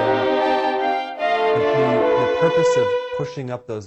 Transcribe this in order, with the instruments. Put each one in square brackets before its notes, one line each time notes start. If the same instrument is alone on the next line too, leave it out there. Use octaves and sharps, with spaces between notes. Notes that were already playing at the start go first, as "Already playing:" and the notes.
Already playing: [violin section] C4 D#4 G4
G5 A5
F5 G5
A3 D4 F4 A4 D#5 F5
D5 E5
B4